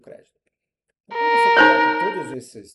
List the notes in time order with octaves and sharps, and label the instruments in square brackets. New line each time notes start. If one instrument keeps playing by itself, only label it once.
[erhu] A#4
[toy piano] D#4 C5 C#5